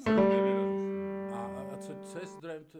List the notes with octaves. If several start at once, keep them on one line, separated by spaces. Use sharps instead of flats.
A3
G3